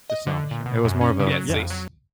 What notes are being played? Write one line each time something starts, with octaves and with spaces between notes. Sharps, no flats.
D#5
D3
A#2
B2
F#2
C#4
C#3
F#3
F2
F#3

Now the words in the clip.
Just So making sure. it was more of a yes. Yeah, see? yes.